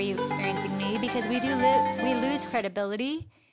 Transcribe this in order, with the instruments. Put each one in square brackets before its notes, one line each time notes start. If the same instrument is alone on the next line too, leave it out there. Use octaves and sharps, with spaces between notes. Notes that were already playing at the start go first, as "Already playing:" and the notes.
Already playing: [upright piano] G2 D3 G3 B3
[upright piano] D3 [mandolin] B4
[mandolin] G#4
[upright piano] G2 [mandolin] G4
[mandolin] G#4
[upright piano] C4
[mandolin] B4
[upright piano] D#4 [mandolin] G#4
[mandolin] G4
[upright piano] F3 [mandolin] F4
[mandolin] F4
[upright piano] G2 [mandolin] D4
[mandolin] D4
[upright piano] C4 [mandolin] D4
[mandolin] D#4
[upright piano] D#4 [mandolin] F4
[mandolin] F4
[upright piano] F3